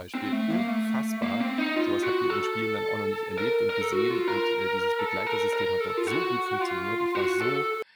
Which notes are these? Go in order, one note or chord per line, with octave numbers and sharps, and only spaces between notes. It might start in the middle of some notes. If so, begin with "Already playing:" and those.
C4
A3
A#3
A3
A#3
C4
D#4
F4
F#4
A4
A#4
A#4
A4
F#4
F4
A#4
A4
A#4
A#4
A4
F4
F#4
F4
F#4
A4